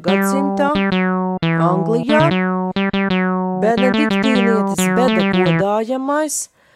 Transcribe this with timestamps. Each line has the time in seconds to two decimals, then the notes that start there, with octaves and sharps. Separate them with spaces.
0.08 G3
0.75 G3
0.92 F#3
1.42 E3
2.09 A3
2.20 D3
2.31 F#3
2.76 G3
2.93 G3
3.10 F#3
3.77 G3
3.94 A3
4.10 G3
4.24 A3
4.35 G3
4.78 F#3
5.08 A3
5.20 G3
5.33 F#3
5.46 E3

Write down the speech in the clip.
gadsimtā Anglijā, Benediktīnietis beda godājamais